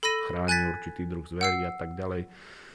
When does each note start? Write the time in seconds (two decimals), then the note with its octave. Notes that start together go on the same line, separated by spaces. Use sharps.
0.03 A4 B5 E6 A#6 D#7
0.48 G#5 F#6 G#6 A6 B6
1.41 F#5 E6 C7